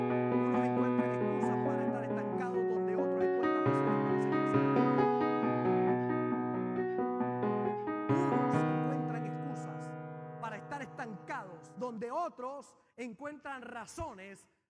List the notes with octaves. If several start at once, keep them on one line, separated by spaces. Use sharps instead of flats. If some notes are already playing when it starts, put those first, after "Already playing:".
Already playing: B2 B3 G#4
B2
B3
B2
B3
B2
G#3
B2
C#4
B2
G#3
F#3
F#4
F#3
C#4
F#4
D#4
C#3
G#3
F#4
D#4
C#3
B3
G#4
D#4
B2
F#3
B2
D#4
B2
F#3
F#4
B3
B2
G#3
G#4
D#4
C#3
B3
D#3